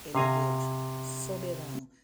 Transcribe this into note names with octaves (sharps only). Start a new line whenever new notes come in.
C3 F5 G#5 A#5